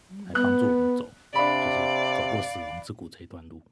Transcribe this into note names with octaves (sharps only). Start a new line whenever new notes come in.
B3 B4 F#6
C3 D4 D5 F5 B5